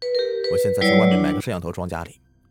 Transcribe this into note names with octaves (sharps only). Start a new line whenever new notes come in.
B4
G4 A#4
B4
F#3 G3 E4 B4 C#5 D5
D4